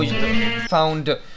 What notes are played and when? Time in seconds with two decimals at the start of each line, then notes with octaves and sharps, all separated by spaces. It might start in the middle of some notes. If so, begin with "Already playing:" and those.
Already playing: A#2
0.11 A3
0.23 A3
0.33 A#3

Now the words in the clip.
uh, found